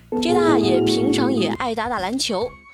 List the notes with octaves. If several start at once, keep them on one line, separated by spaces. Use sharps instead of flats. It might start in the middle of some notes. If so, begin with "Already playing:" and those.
B3 A4
A2 G#4
A2 E4
A2 F#4
A2
A2
A2
G#3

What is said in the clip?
这大爷平常也爱打打篮球，